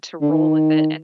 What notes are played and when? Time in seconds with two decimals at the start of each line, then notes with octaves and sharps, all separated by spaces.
0.21 D3
0.31 D#3